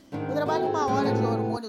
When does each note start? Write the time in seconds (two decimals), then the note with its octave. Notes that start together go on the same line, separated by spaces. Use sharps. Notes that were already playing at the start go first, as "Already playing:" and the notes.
0.12 G#2 D#3 D4 D#4
0.46 B3 F#4 A4 G5
0.63 C4 G#4
0.88 A#2 F3 G#3 A3 C4 C#4
1.03 A2 C3 B3 F#4 A4 A5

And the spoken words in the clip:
Eu trabalho uma hora de hormônio